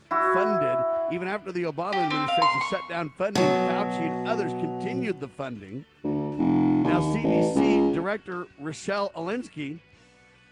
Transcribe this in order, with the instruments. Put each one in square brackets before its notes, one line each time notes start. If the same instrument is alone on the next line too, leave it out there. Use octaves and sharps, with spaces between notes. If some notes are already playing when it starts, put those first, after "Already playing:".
[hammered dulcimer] E4 F#4
[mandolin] G4
C4
F5
C6
C#6
[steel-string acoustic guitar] B2 F#3
[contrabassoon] D2
F1
D#2
A1
C#2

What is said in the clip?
funded. Even after the Obama administration shut down funding, Fauci and others continued the funding. Now, CDC Director Rochelle Walensky